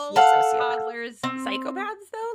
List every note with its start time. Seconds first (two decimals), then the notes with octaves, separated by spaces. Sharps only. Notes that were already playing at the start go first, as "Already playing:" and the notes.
0.16 A4 F5 F#5
1.23 C4